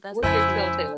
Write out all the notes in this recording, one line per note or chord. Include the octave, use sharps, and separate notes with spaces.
F2 C#3 E4 C5 G#5 E6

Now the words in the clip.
That's What's not your true. show, Taylor?